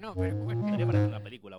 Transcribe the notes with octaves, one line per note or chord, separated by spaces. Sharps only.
F#2
G#2
A#2
G#3
A#2
G#2